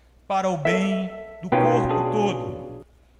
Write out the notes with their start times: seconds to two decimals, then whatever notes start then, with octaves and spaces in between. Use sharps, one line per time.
0.65 A4 E5
1.52 B2 C#4 D#4 F4 B4 G5
1.89 D4 G#4